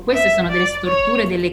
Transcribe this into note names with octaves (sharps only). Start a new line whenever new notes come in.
E5
D5
C#5